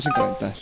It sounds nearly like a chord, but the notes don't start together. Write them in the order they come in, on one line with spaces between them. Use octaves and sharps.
F#5 D#6 G5 C5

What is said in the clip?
sin calentar.